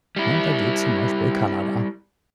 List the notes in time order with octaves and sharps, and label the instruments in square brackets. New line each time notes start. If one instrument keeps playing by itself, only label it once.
[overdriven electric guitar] G3 E4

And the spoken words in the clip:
Ne, da geht zum Beispiel Kanada.